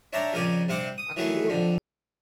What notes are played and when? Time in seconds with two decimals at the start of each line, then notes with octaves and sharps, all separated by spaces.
0.13 D4 C#5 E5 G5 A5 A#5
0.33 F2 C#3 A#4 D5 G#5
0.68 G2 C3 C4 F#5 D6
0.98 D#6
1.16 D#3 E3 F#3 A3 G#4
1.49 F2 D3